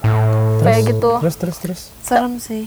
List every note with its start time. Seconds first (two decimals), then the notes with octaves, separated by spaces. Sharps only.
0.04 A2